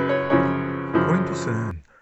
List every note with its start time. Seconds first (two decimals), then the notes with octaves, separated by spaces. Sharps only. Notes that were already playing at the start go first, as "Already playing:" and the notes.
Already playing: F#2 C#3 B4
0.09 C#5
0.30 F#2 C#3 F3 C#5
0.94 F#2 C#3 F3